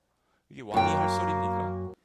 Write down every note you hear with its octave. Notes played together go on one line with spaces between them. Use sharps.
F#2 A#3 G5